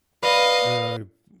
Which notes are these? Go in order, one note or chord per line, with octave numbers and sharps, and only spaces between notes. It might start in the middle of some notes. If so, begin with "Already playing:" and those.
B4 D5 D#5 F5